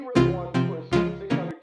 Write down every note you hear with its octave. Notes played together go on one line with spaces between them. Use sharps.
C2 C3 E3 G#3 C4 F4
C3 F3 C4
C#2 C#3 F3 G#3 F4
C#3 E3 A#3 C#4